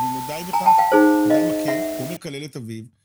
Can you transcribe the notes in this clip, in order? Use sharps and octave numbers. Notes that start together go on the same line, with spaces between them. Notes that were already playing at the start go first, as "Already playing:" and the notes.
Already playing: A5
G#5 A#5
G5 A5
F5 G5
D#4 G#4 C5
D#5 F5
E5 F#5